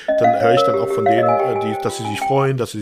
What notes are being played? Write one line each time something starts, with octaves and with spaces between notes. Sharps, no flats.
C#4 D#5
C#4 F5
C#5
A#4
G4
G4
C#5 F5
D#5
A#4
G#5
G4 G5
G4 G#5
C5 G5
F4
C#4 G#5
C#4 G5